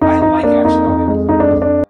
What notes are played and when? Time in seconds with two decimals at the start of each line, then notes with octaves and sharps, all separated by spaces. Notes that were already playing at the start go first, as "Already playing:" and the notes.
0.01 F2 D#4
0.22 F2 D#4
0.43 A#3 D4
0.65 F2 D#4
0.87 F2
1.08 G#3
1.29 F2 D#4
1.40 D4
1.50 F2
1.62 D4